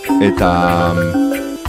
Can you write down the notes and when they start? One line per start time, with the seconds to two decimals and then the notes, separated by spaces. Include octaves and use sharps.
0.09 C#4 A#5
0.27 F4
0.45 C5
0.62 C5
0.79 C5 C#6
0.97 C5
1.14 C#4
1.31 C#5